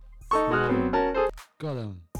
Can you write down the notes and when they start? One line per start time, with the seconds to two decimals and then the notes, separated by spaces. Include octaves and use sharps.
0.31 D#4 A4 C#6
0.51 G#3 F#4 D#6 F6 F#6
0.69 F#3 B3 C4
0.93 C#4 F#4 A#4 A5
1.14 G#4 A4 C5